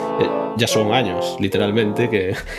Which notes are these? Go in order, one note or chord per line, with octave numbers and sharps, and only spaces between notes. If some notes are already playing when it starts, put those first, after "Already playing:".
Already playing: F2 C#3 E3 A3 C#4
D5
F2 C3 F3 C#5
C5
F2 C#3 F3 A#3 A#4
A4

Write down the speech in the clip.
Eh, ya son años, literalmente, que,